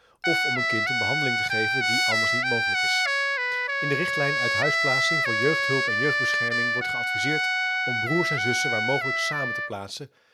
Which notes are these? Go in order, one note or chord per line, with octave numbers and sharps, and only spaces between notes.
F#5
E5
F#5
G5
F#5
E5
G5
F#5
C#5
B4
C#5
E5
C#5
D5
D5
F#5
E5
F#5
E5
D5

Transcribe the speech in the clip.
of om een kind een behandeling te geven die anders niet mogelijk is. In de richtlijn Uithuisplaatsing voor jeugdhulp en jeugdbescherming wordt geadviseerd om broers en zussen waar mogelijk samen te plaatsen,